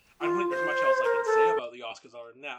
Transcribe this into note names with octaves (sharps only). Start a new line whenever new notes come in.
F4
C5
A#4
A4